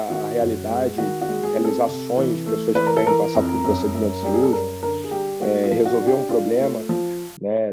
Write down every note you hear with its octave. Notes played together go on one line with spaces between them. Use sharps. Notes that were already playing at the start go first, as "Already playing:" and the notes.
D#3 F#4
F#2
G#3
D#3 F#4
F#4
G#3
G#4
C4
A4
C3
E3
A3
E3 B4
A#4
A4
E3 A#4
F2
F#2
F#2
G3 G4
G#4
A4
F#2 A#4
D3 A#4
G#4
G3 G4
A3 F#4
F4
F3
F#4
D4
G4
D4 F4
A3
F3